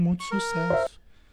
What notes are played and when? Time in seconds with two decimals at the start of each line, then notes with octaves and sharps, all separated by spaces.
0.20 C#6
0.31 A#4
0.70 C5 E5